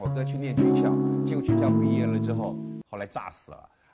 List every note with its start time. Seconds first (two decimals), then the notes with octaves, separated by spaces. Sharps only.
0.05 C#3
0.57 C#3 G#3 C4 C#4 D#4 F#4
1.48 A2 A#3 E4
1.68 D#3 A3